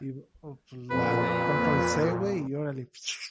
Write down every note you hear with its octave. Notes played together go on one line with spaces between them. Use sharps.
F2 A#2 B4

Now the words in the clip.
Y, oh, pues, Y la ahí control C, güey, y órale,